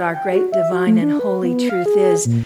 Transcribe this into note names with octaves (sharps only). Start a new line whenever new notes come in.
G5
F#4
E5
F#4
A3
D4
B4
B3
F5
G#4
A#2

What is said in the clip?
our great divine and holy truth is,